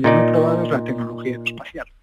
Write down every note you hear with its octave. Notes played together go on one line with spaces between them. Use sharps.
A#2 D#4 D5